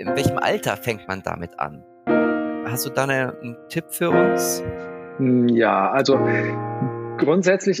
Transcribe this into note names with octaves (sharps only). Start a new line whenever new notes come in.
C4 F4 C5
A#3 D#4 A#4
F3 C4 F4 A#4 D#5
A#2 G#3 D#4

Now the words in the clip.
in welchem Alter fängt man damit an? Hast du da einen Tipp für uns? Ja, also Grundsätzlich